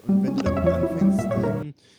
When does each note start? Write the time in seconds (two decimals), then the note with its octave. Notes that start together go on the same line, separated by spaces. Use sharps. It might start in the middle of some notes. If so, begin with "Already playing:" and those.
0.09 G3
0.28 C#4
0.46 F2 C#5
0.57 E5
0.64 F3 C#5
0.83 E4
1.01 G3
1.18 A#2 E5
1.31 C#5
1.37 A#2
1.43 A#4